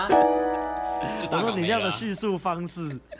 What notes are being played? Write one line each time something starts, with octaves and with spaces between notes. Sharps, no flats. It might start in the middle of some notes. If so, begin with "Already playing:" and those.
D#4 E4 B4 D5 F#5 G#5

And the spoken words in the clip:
啊，就说你那样的叙述方式，